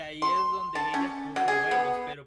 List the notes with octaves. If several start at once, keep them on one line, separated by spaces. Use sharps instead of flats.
C6
A5
C#4
F#3
G#4
B3